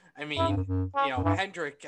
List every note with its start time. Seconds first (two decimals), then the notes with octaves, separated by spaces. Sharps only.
0.38 F#2 E4
0.47 G2
0.56 F#2
0.67 F#2
0.96 C#4
1.17 F#2
1.24 G2 E3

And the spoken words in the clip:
I mean, you know, Hendrick.